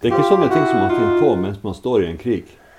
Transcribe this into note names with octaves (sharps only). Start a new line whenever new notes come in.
F4 G4
E4 F#4
D#4 F4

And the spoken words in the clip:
gang. Det er ikke sånne ting som man finner på mens man står i en krig?